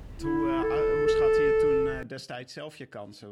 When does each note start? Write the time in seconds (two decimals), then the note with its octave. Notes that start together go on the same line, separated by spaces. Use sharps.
0.20 E4
0.63 A4
1.06 A4